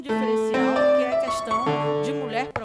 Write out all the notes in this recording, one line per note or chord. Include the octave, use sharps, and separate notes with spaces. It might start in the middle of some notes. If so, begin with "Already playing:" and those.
A3
C4
D5
E5
C#6
C#6
D3